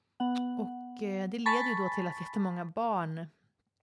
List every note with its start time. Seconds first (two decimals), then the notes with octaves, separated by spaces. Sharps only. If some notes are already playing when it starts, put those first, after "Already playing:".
0.20 B3 F#5
1.46 G#5 A5 B5 C#6 A6 B6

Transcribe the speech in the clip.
Och eh, det leder ju då till att jättemånga barn